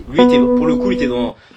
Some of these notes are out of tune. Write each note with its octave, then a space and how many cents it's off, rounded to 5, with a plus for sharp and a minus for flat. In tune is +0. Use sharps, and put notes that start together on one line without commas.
B3 +0 B4 +0